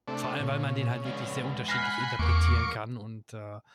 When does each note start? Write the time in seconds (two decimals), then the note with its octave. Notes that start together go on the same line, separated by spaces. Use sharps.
0.08 C3 A3 D4
0.40 A#2 C#3
1.05 G#3 B3 D5
1.68 F#5 G#5 B5 F6 A#6 C7
2.19 E2 A3 A#4 C#6 D6